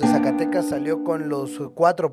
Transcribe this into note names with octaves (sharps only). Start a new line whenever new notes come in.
A#3 B3 D4 G5